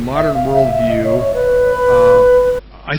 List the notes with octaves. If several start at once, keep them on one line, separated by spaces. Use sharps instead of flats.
E5
F5
E5
E5
D#5
C#5
C#5
B4